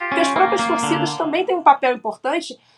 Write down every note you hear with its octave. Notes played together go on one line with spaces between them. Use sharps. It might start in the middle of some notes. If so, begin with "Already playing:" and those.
Already playing: F4 G4
C#4
A#3
A#3
D3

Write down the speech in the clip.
Porque as próprias torcidas também têm um papel importante